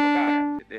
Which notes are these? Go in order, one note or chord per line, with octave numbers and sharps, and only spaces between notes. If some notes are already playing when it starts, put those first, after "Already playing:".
Already playing: D4